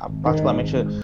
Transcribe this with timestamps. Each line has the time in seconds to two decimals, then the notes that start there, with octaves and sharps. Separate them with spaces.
0.08 G#1
0.25 G#2 D#3
0.43 G#2
0.59 G#1
0.76 G#2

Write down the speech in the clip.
particularmente